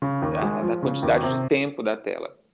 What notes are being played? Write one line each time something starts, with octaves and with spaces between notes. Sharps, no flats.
C#3
D#2
G#3
F3
C#3
D#2
C3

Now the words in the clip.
a, da quantidade de tempo da tela,